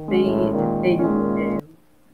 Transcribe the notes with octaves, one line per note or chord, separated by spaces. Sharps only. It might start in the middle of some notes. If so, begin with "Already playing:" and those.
Already playing: D#3
G#3 C#4
A2
A#2 D#3
G#3 C#4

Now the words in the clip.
Tem, tenho é,